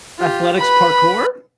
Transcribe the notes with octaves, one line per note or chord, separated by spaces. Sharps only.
F4 G4
B4 B5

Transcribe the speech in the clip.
athletics parkour.